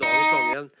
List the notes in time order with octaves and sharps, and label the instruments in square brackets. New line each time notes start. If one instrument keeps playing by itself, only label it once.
[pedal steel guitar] D#4